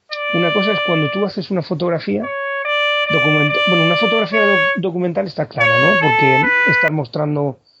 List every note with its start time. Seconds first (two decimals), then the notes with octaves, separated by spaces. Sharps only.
0.12 D5
2.22 C#5
2.65 D5
3.07 D5
3.49 D5
4.33 C#5
5.59 C#5
6.01 A4
6.43 B4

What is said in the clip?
una cosa es cuando tú haces una fotografía, bueno, una fotografía documental está clara, ¿no? Porque estás mostrando